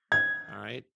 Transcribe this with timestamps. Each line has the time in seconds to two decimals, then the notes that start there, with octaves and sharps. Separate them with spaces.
0.12 G#6